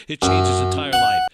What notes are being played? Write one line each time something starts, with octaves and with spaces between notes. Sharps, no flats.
F#2
F#5